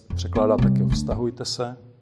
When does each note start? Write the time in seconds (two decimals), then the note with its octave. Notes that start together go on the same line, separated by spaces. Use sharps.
0.10 F2
0.35 B3
0.58 C3 G3
0.90 D2 D4
1.11 C#4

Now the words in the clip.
překládá taky vztahujte se,